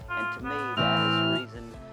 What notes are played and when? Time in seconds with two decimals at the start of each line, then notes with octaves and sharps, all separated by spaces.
0.10 F4
0.44 B3
0.77 A2 E3 C4 F6